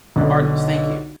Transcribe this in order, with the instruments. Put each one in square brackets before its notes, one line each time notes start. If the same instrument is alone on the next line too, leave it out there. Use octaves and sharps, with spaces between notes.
[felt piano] B1 D3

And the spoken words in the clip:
Cardinals. Thank you.